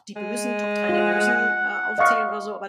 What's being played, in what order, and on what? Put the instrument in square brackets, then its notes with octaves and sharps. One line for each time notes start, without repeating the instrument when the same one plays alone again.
[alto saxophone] G#3
[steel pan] F4 [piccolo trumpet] F#5
[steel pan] D#5 F5 C#6